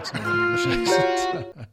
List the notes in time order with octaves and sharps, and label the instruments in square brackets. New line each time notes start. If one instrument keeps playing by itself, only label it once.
[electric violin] F4 [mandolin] F5 C6 F6
[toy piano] E4 G4 C#5 [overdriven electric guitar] F#4